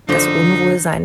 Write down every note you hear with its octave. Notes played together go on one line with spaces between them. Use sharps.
F2 D3 D#4 C5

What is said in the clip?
das Unwohlsein